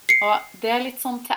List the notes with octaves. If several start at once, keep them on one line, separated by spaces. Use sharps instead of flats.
C7 C#7